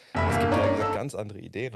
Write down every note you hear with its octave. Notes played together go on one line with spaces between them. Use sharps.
F1 E5 B5
G1 A#3
C#4 D#4 D5 A#5
A#5
A4 E6